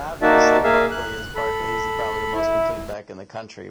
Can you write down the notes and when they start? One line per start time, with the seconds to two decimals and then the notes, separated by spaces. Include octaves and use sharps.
0.22 A#3 D#4 F#4 D5 E5 A5
0.64 A#3 G#4 E5 F5
0.91 F#6
1.36 A4 B5
2.35 E4